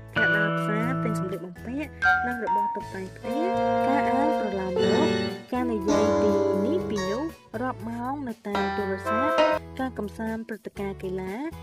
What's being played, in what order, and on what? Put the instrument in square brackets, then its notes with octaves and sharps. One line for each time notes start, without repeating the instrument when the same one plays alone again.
[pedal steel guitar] E3 D5 F#6
[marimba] F#5 F6 G6
A#5
[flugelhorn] A#3 [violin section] C5
[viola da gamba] A#2 F#3 G3 [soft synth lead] A4 [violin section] A5 F#6 A#6
[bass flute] E4
[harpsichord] G2 G#3 C#4 [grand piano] D4
[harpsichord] C#5 A#5
[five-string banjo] G3
[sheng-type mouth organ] E4 C5
[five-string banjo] D#4 B4 D#5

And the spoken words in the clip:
ការដើរផ្សារទិញសម្លៀកបំពាក់និងរបស់តុបតែងផ្ទះការអានប្រឡោមលោកការនិយាយពីនេះពីនោះរាប់ម៉ោងនៅតាមទូរស័ព្ទការកំសាន្តព្រឹត្តិការណ៍កីឡា